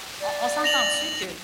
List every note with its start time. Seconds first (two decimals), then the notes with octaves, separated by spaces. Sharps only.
0.20 D5
0.64 A#6 F7 F#7